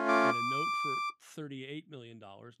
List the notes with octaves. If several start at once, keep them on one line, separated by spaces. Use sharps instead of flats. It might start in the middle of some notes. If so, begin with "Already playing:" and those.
Already playing: A3 C#4 F4
D6